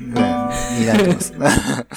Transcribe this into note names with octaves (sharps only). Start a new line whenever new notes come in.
B3 D5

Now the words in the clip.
うん。いないと思います。